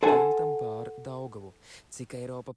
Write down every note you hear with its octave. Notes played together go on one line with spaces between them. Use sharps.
A4 C5 F#5 G#5